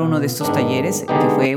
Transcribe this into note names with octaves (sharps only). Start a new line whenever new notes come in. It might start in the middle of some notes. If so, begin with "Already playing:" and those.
Already playing: B2 B3 F4
G#2 D#3 B3 D4
D3 G#3 B3 D#4 G4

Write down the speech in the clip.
uno de estos talleres, que fue